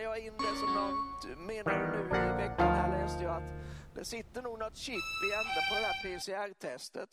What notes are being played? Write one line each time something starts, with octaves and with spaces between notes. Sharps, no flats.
C#4 A#4 D5 C#6
C#4 F#4 C#5
D#3 E3 G3 B3
A#1 D3 F3 A#3 D4 F#5
D2 D#3 F3 F5
E6
G5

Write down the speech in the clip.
jag in det som någon menade nu i veckan här läste jag att det sitter nog något chip i änden på det här PCR-testet